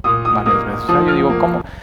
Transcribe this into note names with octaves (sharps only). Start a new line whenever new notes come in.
A#2 D#6
D#6
A#3 D#6
F3 D#6
F6
A#3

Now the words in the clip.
varias veces, o sea, yo digo, ¿cómo,